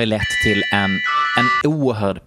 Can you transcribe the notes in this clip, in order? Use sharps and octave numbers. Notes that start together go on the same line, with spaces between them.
A6 B6 D7 F#7
D6 E6 F#6 B6
A6 B6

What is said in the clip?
ju lett till en, en oerhörd